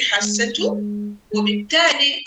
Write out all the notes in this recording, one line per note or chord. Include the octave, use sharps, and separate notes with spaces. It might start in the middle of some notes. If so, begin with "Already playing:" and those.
G#3
G#3
G#3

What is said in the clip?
حاسته. وبالتالي